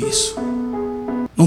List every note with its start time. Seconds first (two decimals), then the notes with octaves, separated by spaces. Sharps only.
0.02 A4
0.37 B3
0.73 G#4
1.08 B3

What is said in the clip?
isso. Não